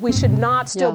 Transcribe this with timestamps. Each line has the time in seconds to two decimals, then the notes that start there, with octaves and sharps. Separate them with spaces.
0.09 C4
0.15 G#2
0.21 C3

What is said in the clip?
We should not still yeah.